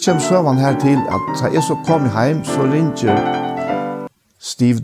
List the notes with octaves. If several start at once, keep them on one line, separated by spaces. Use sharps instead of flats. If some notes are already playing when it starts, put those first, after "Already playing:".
D3 F#3 A#3 C#4 F#5
E5
G5
D3 F#3 A#3 C#4 G5
G#5
A5
C6
C3 D#3 G3 A#5
A5
C3 D#3 G3 G5
C3 F3 A3 D4
C3 F3 A3 D4 F#5
G5
F#5
G5
F#5
E5
D3 G3 B3 F5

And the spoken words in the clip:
kom søvann her til at da jeg så kom hjem, så ringer Steve